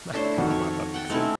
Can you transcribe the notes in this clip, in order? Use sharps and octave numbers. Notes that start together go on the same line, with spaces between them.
A3 D4 E4 A4 C5 C#5
F2 D#3 F#4 F#5
C#5
F#5 G5 A5
A3 C4 C#4 D#4 E4